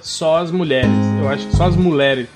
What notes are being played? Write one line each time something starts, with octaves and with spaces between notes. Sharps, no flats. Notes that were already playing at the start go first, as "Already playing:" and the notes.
G#2 G#3 C4 D#4
G1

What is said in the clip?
só as mulheres. Eu acho que só as mulheres.